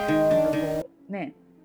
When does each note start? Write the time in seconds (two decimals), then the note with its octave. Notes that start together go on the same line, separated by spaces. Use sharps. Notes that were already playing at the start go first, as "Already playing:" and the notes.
Already playing: G#3 F5 G5
0.08 D#3
0.31 D4
0.53 D#3